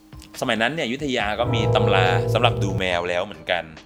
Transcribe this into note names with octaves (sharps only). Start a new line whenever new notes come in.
A1 A#2 E4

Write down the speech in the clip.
สมัยนั้นเนี่ยอยุธยาก็มีตำราสำหรับดูแมวแล้วเหมือนกัน